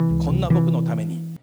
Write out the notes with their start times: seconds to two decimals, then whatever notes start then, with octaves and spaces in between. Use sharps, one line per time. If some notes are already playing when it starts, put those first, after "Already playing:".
Already playing: C3 E3
0.10 C#2
0.30 C3
0.50 C3 E3